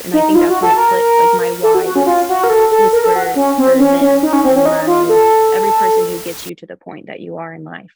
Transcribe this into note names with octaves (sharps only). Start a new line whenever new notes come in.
D#4
F4
F#4
A4
A#4
A4
F#4
F#4
C#4
F4
F#4
A#4
A4
A4
A#4
A4
F#4
C#4
C4
C#4
C#4
D#4
C#4
C4
C#4
D#4
F4
A4